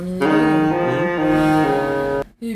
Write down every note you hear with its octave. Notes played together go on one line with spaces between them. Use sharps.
C#3
D#3
F3
D#3
C#3